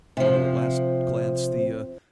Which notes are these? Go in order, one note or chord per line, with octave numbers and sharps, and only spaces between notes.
C3 F3